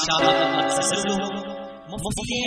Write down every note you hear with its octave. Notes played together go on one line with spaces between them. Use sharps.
C#4 E4 G4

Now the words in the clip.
صاحب مفتی